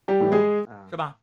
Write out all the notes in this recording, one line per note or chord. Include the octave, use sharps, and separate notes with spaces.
G3 G4
A2 E3
G#3 G#4